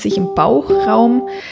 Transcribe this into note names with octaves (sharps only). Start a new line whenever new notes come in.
G4
G4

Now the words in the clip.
sich im Bauchraum,